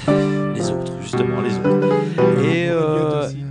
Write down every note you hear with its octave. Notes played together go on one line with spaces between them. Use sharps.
D3 G3 D5
C3 F3
B2 G3
D3 G3 B4
B4
G#4
B2 G3 B4